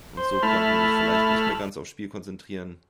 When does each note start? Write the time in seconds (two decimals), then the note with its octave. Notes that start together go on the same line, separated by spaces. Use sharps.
0.17 C5
0.43 A3 E4 A5 B5 F6